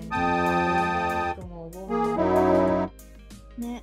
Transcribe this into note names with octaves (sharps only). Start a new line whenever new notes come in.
F2 G5 A5 D#6
A#3 G#4
F#2 F#3 D#4 E4